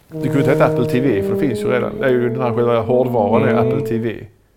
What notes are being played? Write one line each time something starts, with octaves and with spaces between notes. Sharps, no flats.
D#3
G3
G#3
A3
A#3
A3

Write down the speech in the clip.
det kunde inte heta Apple TV, för det finns ju redan. Det är ju den här själva hårdvaran är Mm. Apple TV.